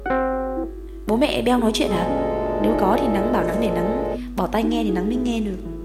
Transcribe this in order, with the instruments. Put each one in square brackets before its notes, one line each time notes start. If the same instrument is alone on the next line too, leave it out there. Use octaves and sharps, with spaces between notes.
[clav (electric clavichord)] C4 F#5
[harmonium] D2 A#2 G#3 A4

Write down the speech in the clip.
Bố mẹ Beo nói chuyện hả? Nếu có thì Nắng bảo Nắng để Nắng bỏ tay nghe thì Nắng mới nghe được.